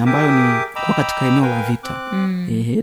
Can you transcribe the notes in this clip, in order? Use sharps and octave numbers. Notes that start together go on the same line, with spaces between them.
G4 G#4 A#4 E5 D6 D#6
D#5 G5 A#5 B5 D6 E6
A#4 B4 F5 G5 G#5
C4 D6 F#6